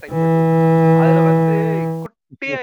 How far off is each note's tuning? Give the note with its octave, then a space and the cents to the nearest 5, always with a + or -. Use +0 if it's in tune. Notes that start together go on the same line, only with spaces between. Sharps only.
E3 -20